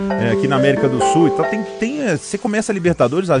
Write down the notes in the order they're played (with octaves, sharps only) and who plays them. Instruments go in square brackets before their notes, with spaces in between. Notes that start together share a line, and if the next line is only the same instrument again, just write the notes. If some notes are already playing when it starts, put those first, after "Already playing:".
Already playing: [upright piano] G3
[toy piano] C5 E5 A5
G4
B4 D5
[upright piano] A3 [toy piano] E4
[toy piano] G4 C5 G5 C6
G4
B4 E5 A5